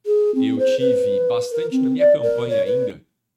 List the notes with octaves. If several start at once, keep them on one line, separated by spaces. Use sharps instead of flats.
G#4
C4
C5
B4
A#4
C4
D5
A#4
C#5
B4